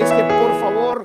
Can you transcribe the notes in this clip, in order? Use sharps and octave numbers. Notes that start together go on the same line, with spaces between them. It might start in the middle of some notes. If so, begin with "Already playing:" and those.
Already playing: E3 B3 C#5
E5
G#4